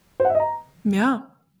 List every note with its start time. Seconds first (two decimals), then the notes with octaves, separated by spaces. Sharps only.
0.20 C5
0.25 F#5
0.30 E5
0.35 D#5
0.40 A#5